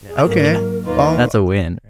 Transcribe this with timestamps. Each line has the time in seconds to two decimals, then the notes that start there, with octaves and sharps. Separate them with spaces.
0.08 G#4
0.24 G#2 F#3 A#3 A#4
0.85 D#2 D#3 A#3 F4 B4
0.95 D#5
1.06 B4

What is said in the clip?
Yeah. Okay. Well, That's a win.